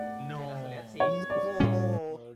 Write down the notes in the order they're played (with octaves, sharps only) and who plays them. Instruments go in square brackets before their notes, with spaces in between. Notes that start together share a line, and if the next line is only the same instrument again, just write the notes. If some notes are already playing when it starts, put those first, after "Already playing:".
Already playing: [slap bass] A3 [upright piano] D5 F#5
[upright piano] C#5
D5
[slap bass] A2 G3 C#4